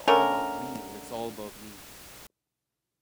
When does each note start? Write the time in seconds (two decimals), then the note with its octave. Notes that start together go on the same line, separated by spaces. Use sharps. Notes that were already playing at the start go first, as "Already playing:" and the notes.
0.08 D3 A3 C#4 A#4